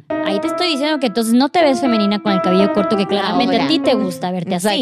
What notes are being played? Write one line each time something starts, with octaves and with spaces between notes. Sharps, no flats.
D#4
D#4
E4
F4
E4
E4
E4
D#4
E4
G4
G4
C#4
C#4
C4